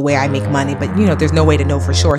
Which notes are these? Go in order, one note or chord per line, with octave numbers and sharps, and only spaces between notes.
G#2
G#2
G2
F#2
F2
F2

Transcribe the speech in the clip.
way I make money. But, you know, there's no way to know for sure.